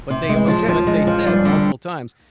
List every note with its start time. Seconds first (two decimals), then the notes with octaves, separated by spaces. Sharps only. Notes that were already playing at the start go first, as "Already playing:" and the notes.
0.10 C3
0.29 G#3
0.48 F3
0.68 F3
0.87 G#3
1.07 F3
1.26 G2
1.45 D3